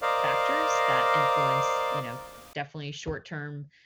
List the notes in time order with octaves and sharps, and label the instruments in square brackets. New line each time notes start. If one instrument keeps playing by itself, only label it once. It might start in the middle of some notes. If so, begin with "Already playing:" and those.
[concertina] A#4 C5 D5 D#5 F5